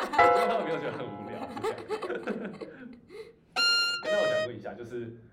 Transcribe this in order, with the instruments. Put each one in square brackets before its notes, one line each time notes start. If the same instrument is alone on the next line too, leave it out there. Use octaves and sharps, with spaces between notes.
[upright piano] B4 C5 F5 G#5 E6 B6
[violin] F6
D#5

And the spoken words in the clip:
希望他们没有觉得很无聊。哎、欸，那我想问一下，就是